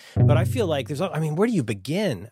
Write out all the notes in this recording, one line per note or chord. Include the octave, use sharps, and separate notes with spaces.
G2 B2